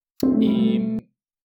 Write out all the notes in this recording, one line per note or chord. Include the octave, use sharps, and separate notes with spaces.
C4
A3
G3
A3